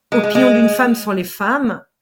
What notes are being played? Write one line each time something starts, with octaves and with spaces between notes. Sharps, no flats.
G#3
G#3
G#3